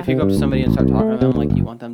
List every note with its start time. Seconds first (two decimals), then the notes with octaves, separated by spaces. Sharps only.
0.08 C3
0.22 G2
0.37 D2
0.53 D2
0.66 A1
0.79 C2
1.00 A3
1.21 C3
1.35 D2
1.50 F#1